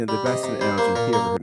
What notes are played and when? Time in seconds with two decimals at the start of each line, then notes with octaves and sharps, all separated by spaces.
0.08 G3
0.26 C3 D#5
0.43 C3
0.61 G3 C5
0.78 A#3 C5
0.96 A#2 A#4
1.13 A#3 A#4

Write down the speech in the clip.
know the best analogy he ever heard.